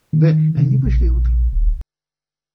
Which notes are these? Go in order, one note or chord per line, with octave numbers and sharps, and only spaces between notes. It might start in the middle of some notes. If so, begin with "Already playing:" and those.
D#3
C3
A#1
D#1